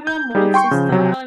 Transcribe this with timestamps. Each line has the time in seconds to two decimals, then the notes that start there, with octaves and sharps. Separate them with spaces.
0.07 G6
0.35 G3 D#4 G4 G#4
0.54 G5 C6 C#6 G6
0.71 C#3 F3
0.89 C3 F#3